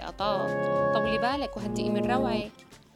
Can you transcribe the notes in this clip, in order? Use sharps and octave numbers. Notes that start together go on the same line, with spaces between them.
E2 C#3 F3 G#3 C#5
A#2 G#3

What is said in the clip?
قطاط؟ طولي بالك وهدئي من روعك